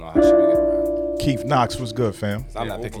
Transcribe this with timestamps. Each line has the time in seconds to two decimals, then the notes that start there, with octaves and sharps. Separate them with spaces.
0.15 D4 E4 F4 D5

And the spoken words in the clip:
know how she would get around. Keith Knox was good, fam. I'm Yeah, not picking